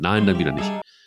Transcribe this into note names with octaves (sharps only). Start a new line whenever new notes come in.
C3 G3 C5
G4 E5 F5 G#5
G3 D4 G#4 A4 D#5 A#5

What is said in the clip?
Nein, dann wieder nicht.